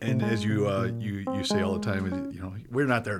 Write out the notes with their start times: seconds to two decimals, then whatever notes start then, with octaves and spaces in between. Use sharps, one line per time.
0.08 C3
0.22 G#3
0.50 C3
0.78 A#2
1.27 C4
1.51 G#3
2.12 C#4